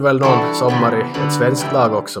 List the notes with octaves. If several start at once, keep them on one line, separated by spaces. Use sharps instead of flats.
E3 G3 D4 F#4 A4
C3 E3 B3
D3 G3 D4 F#4 B4
A2 E3 G3 D4 G4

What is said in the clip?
väl någon sommar i ett svenskt lag också,